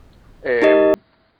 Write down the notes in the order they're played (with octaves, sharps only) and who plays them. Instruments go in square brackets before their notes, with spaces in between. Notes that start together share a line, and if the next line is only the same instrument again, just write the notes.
[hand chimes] D#4 G4 A#4 D#5